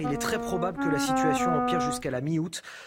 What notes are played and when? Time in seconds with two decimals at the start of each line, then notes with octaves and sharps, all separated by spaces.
0.04 B3
0.12 A#3
0.75 C#4
1.07 C4
1.38 B3